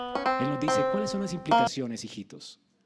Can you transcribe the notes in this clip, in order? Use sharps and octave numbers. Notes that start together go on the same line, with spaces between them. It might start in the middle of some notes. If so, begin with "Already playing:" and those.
Already playing: B3
C#4
C4
C4
A#3